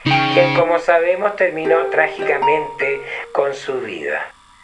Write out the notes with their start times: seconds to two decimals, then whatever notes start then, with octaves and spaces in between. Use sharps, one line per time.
0.06 C#3 D#4 G5
1.65 G4 A4
2.19 G4 D#5
2.42 A#5
2.80 A#4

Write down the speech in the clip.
quien como sabemos terminó trágicamente con su vida.